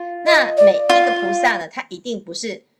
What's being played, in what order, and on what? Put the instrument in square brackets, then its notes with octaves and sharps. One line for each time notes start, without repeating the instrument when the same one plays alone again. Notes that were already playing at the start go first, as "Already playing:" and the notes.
Already playing: [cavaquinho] F4
[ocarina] D#5
D5
[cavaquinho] F4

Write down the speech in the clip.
那每一个菩萨呢，他一定不是